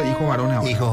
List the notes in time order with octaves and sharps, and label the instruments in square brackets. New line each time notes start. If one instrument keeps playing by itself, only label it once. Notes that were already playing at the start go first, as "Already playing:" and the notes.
Already playing: [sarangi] D#4